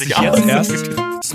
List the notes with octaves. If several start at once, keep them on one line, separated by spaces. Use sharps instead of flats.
D2
G#3
D#3
F4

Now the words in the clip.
sich aus. jetzt erst. Es